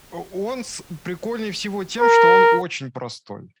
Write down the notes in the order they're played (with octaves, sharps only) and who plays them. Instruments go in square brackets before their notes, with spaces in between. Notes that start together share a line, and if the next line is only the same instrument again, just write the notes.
[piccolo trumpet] A#4